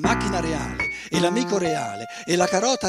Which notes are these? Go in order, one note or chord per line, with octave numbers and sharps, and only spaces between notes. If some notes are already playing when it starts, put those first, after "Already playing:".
B1
C#7
F3
F5
D5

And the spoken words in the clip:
macchina reale e l'amico reale e la carota